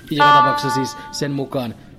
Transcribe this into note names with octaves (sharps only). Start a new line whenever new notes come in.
D4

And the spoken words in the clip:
Joka tapauksessa siis sen mukaan,